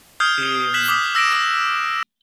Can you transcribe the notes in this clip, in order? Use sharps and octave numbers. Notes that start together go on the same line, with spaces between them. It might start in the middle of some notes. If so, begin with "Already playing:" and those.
D#6 F6 G6 G#6 C7
F#6 G#6 B6 E7 F#7
D6 D#6 B6
E6 A#6 B6 D7 E7